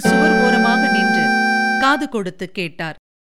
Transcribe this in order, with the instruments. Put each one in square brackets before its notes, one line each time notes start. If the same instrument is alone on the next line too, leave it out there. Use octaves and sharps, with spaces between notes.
[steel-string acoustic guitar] F#3 A3 B3 [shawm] G5